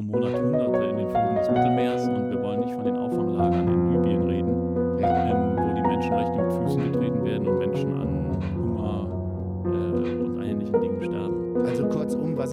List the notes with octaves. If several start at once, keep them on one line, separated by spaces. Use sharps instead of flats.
B2 B4
C#5
B3
D#5
F#3
C#5
F#3
F5
F#3
D#5
B2
F#5
B3
B3
B3
B3
B3
F3
F2 F5
F2
B3
F2
B3
B3
F2 F5
F#5
F5
B3 F#5
F2 G#5
B3 A#5
B3 F5
F3 C#5
C#3
B3
F#3
F#3 B4
C#3
D#2
F#2
F3
F#2
F#2
F#2
F3
B3
B3
G#3
B3 A#4
F3
F3
B3
G#3
B3
B4